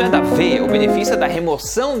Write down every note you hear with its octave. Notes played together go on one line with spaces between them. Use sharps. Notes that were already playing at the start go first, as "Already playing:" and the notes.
Already playing: F#3
D4
B3
C4
G#3
F4
C4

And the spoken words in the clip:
não é da aveia, o benefício é da remoção